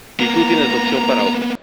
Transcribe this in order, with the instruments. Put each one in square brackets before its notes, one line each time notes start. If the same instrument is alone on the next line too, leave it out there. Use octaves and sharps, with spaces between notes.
[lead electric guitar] A#3 B3 [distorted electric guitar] A#5